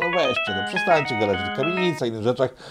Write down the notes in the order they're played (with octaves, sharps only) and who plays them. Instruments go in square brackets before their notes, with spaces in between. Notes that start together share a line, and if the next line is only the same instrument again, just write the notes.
[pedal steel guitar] B4
C#5
D#5
E5
G#3 F#5
G#5
D#4
E5
F#5
G#3 F#5
E5
D#4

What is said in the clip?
No weźcie, no przestańcie gadać o kamienicach, innych rzeczach.